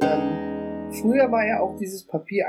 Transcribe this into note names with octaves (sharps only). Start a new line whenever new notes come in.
E2 G#3 C#4 D#4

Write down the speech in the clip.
ähm, früher war ja auch dieses Papier